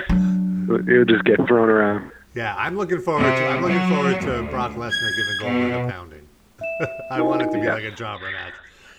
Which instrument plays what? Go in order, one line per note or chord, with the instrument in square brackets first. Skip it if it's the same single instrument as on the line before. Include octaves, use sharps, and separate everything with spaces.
[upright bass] F#3 D4
[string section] C3
F#3
D2
G#6
B2
[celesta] E5 E7
D#4 E4 F#4 A#4 D#5 G#5